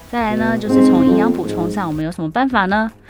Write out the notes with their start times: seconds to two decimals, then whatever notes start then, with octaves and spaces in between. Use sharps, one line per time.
0.29 B2
0.67 G#2 C4
1.06 F2
1.44 G#2